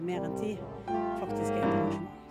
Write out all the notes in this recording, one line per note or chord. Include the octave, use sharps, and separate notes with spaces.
C2 G3
C#2 F#2
A3 F4 G5
G#2 F#3 A#3
G2 E3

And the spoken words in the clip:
er mer enn ti, faktisk er et arrangement.